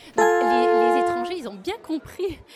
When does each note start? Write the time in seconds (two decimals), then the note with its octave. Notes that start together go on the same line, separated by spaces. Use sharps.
0.18 F4 A4 G#5